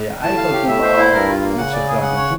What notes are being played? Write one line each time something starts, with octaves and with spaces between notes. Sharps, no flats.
A2 A5
F5
G4
A2 E5
C5
E4
G2 A#4
F4
A#3
C#3 F#5
D5
G#4
F#5
C#5